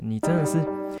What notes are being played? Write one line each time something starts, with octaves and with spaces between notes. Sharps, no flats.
G3 D#4
G3
G3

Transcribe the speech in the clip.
你真的是，